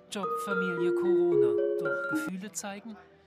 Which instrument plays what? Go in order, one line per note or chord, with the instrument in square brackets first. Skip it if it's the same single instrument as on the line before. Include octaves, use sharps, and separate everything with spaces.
[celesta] A#4 D#6
A#4 F6
F4
F4
G#4
C#5
C#5 F6
F6
D#4